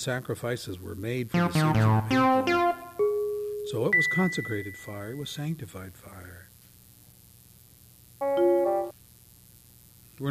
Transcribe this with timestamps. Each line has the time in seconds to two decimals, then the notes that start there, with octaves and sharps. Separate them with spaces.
1.34 F3
1.55 D#3
1.75 A2
2.11 C4
2.47 F4
2.99 G#4
3.93 B6
8.21 C#4
8.37 F4
8.65 G3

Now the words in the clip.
sacrifices were made for the sins of the people. So it was consecrated fire, it was sanctified fire. We're